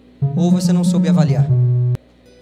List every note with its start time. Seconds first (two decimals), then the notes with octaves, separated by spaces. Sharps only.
0.22 C#3
0.36 F3
0.51 F#3
0.64 F3
0.86 F#3
0.96 F#3
1.07 F3
1.17 D#3
1.28 C#3
1.38 C#3
1.49 B2